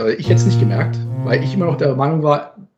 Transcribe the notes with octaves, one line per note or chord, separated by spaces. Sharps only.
A#2
C3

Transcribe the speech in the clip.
Aber ich hätte es nicht gemerkt, weil ich immer noch der Meinung war,